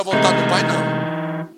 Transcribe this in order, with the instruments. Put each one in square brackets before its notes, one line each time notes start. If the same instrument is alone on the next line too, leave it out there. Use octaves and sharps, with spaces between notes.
[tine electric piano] C3 G#3 A3 [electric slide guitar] E3 D#4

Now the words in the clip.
a vontade do Pai, não.